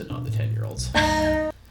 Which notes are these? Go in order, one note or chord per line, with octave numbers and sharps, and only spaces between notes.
D#1 B2 D4
A2
B1
C2 F#2 A3 D#4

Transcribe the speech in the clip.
and not the 10 year olds.